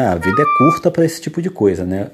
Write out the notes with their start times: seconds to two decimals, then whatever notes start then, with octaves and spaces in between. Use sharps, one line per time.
0.22 A#4
0.33 D#6
0.44 D6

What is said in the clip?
A vida é curta para esse tipo de coisa, né?